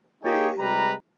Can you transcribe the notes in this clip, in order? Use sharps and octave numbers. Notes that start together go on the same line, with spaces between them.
A#3 D#4 G4 G#4 C#5 G5
C3 G3 G#3 B4 A#5